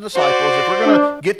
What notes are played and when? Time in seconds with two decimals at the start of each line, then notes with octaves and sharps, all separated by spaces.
0.15 F#4 C5 D5
0.86 D4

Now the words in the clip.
disciples, if we're going to get